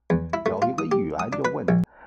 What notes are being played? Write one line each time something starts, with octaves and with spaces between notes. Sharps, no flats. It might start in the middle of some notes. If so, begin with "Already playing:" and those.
E2
E4
A3
F4
D#6
G4
D#6
D4
B4
A#1